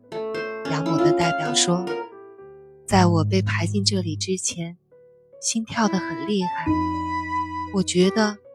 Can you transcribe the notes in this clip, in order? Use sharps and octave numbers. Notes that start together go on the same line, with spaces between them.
A3
C5
C#4
E4
F4
F5
B3
A#4
G#2 D#3
E4
A5
F2 D#4 B5 D#7
G4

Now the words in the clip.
养母的代表说：“在我被排进这里之前，心跳得很厉害。我觉得